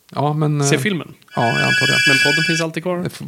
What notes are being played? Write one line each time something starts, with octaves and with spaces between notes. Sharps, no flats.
F#6 G#6 D7 E7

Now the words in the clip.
Ja, men... Se eh, filmen. Ja, jag antar det. Men podden finns alltid kvar.